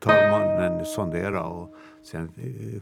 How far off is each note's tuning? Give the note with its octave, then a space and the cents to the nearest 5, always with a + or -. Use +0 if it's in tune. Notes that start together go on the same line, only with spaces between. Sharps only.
D#4 +5 D#5 +0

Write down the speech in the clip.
talmannen sonderade och sen eh,